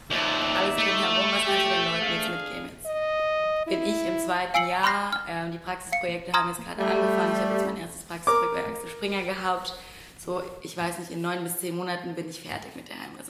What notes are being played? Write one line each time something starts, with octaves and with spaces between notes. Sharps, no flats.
D#2 F3 D#4 D5 E5
A3
G4
D4 G#4 F5
D#5
E4
F5 G#5 E6 C7 C#7 F#7
B5 C6 F6 F#6 A#6 C7
F6
F5 C#7
A#5 C6 D#6 F6 G#6 A#6
G3 A3
A#4 D6